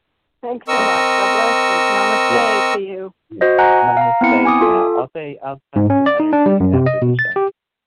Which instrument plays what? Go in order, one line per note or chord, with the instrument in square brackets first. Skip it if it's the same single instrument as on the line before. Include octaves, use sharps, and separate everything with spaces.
[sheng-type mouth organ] C4 A#4 D#5 C#6 E6
[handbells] F#4 C5 D#5
F#5 G#5 A#5 F#6
F5 A#5
B3 C4 E4 C#7
G#5 D6 D#6
F4 A4
[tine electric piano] G#2
C#4
D5
D#4
D4
G3
F#2
C3
D#5
B2
A6
G4